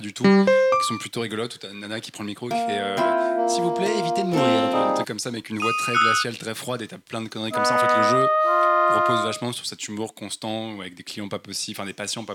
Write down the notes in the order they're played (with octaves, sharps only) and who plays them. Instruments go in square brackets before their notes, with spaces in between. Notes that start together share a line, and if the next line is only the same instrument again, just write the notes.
[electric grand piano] G3
C5
D6
[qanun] A#3
C4 E4 F4
[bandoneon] A#3
[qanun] F4
[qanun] A#3 A4 [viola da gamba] C4
[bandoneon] G3 D#4 G#4
[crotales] D#6 D#7
D#6 E6 F#6 C#7
[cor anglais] B3 [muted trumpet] D#5
[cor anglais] F4